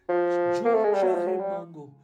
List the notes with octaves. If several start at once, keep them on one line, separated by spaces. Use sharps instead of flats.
F3
A#3
A3
G#3
G3
F#3
F3
F#3
G3